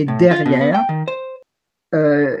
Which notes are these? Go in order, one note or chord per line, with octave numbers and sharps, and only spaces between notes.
A2
F4
B2
B3
G5
D#3
C5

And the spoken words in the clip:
est derrière euh,